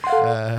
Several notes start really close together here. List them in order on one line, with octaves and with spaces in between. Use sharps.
C6 F#5 F5 A4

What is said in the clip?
Äh....